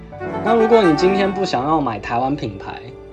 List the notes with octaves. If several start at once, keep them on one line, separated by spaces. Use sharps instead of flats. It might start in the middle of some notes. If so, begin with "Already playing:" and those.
F#2 E3 A3 F#4
A4
F#4
G4
A4
G4
E2 D3 A3 F#4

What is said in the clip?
那如果你今天不想要买台湾品牌，